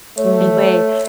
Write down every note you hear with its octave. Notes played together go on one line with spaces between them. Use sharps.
A3 C#5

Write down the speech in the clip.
嗯，因为